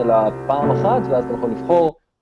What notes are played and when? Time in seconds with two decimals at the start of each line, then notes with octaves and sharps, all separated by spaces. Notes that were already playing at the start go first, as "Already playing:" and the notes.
Already playing: C2 C3 F3 C4
0.62 C2 C3 F#3 A3
1.70 F3